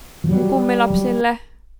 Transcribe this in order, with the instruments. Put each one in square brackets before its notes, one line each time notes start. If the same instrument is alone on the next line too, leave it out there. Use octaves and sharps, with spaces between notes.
[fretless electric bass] F3
[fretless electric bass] F#3 [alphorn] G3
[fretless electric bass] F#3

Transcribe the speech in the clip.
mun kummilapsille,